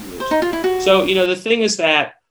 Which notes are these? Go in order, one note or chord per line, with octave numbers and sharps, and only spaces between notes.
C5
D#4
F4
E4
F#4